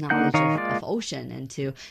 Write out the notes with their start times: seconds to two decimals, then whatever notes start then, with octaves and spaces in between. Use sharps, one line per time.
0.10 D3 A#3 D#4 F#5 G6
0.34 D#3 D#4 C#5 F5 C#6
0.55 G#3 A#3 F4 D5